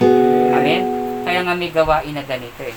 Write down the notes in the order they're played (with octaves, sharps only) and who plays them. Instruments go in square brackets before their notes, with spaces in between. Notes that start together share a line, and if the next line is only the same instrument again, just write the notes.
[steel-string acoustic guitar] B3 F#4 G#4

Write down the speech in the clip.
Amen. Amen? Kaya nga may gawain na ganito eh.